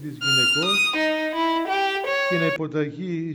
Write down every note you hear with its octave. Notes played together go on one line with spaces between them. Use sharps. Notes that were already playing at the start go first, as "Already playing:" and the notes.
F6
D#6
D#4
E4
G4
C#5